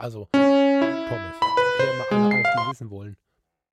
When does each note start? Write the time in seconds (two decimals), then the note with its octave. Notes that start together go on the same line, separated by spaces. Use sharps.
0.34 C#4
0.82 E4
1.42 B5
1.57 B4
1.79 C5
2.11 G#3
2.31 C7
2.45 F5
2.57 C6